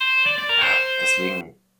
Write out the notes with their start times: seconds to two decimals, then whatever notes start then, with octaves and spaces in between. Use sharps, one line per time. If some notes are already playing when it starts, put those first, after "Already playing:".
Already playing: C5
0.26 D5
0.38 D5
0.49 A#4
0.61 C5